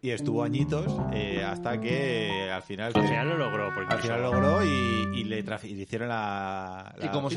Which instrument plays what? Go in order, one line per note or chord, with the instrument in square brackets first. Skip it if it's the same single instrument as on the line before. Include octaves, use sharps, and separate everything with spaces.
[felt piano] D3
D#2
G#1
C2
F3
A2
E3
A#5
[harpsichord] G#2 [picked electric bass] D3 [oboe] A#5
[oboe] F#4
[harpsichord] E5
[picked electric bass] F#2 [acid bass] G3 [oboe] D5